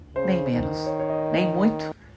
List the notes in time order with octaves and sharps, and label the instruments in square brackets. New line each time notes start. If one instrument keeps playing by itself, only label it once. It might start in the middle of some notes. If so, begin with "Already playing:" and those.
[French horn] C#3 [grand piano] C5
[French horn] D#3
[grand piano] C#5
C#5
D#5
D#5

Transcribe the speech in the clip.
nem menos, nem muito,